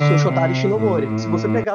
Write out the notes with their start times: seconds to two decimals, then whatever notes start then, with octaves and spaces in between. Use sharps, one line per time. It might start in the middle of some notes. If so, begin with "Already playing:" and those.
Already playing: D3
0.30 C3
0.78 A2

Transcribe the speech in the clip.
seu Shotari Shinomori. Se você pegar